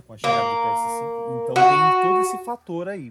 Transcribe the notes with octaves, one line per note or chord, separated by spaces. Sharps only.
A#3
F#4